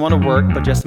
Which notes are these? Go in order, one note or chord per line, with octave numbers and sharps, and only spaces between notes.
F#2
D#3
F#2
D2
B1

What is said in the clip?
want to work, but just